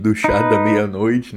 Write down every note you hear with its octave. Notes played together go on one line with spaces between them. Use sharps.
D#4 B4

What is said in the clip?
do chá da meia-noite,